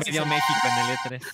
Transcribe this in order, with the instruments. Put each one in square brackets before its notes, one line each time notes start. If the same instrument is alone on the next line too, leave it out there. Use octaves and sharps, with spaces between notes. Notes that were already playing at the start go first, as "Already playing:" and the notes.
[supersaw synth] F#5 G5 A#5 C6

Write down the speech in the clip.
Medio 60 México en el E E3.